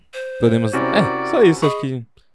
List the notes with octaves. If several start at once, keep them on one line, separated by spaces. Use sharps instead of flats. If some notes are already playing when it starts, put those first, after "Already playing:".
C5
C3 C#4 E4 F#4 A#4 D5
G#4 D#5 B5 C#6